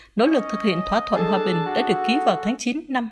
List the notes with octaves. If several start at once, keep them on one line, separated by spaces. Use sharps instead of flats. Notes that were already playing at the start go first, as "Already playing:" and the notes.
C#4 D#5
D4 G#4 A4 A5
F#4